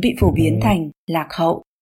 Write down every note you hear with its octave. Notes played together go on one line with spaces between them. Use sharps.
F2
B2
G2
A2